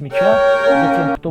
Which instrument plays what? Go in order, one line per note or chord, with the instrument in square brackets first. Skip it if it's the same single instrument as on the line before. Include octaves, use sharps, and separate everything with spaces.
[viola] A#4 G5 [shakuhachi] C#5
[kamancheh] A#3 C#4